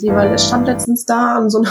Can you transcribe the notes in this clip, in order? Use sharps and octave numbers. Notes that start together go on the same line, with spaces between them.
A1 G2 E3
D5
D5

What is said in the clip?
Sie war, es stand letztens da an so einer,